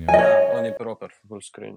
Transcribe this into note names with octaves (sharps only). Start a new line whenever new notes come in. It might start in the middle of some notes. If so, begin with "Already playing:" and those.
G#5
D#5
C#5